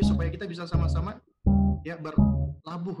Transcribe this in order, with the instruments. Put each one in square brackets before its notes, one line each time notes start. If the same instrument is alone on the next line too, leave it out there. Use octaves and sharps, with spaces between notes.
[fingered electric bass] D#2 C#3 G#3
D#2 C#3
D#2 C#3 G3
D#2 C#3 G#3